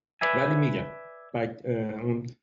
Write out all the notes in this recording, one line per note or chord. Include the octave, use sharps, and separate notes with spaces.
B4 D5 E5 G#5